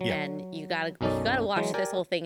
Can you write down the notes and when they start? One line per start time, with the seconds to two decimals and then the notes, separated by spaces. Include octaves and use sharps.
0.01 F#3
1.01 B1 F#2 C#4 D#4 A4 D5
1.56 E3 F#3 G#3
1.74 G4 A#4 D5 G5 G#5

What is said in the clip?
Yeah. And you got to you got to watch this whole thing.